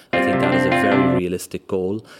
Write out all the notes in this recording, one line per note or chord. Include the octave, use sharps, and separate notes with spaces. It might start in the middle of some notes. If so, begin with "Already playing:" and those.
G3 C4 F4
C3
D4
C4
C4 F4
C3 D4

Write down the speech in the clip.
I think that is a very realistic goal.